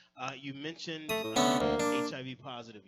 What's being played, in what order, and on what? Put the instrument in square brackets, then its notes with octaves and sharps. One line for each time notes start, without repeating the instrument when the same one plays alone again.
[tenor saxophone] A3 [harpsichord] D#6
[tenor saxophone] A2
[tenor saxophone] D3 [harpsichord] A3 B3 C#4
[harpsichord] D2 [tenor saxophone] A#3
[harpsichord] D4